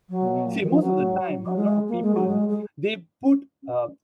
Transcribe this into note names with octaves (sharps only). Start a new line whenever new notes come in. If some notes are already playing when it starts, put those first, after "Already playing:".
F#3
D#3
F3
F#3
F#3
G#3
A#3
G#3
F#3
G#3
G#3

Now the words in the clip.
Mm, See, most of the mm. time, a lot of people uh, they put uh,